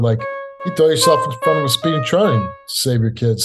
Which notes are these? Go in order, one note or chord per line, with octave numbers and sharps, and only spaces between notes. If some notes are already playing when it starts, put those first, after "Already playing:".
C#5
C#5
C5
C#5
D#5
C#5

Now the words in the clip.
Like you throw yourself in front of a speeding train to save your kids.